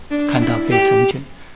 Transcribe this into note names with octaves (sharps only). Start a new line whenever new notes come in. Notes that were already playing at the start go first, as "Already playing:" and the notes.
D4
E4
G4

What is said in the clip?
看到被成全。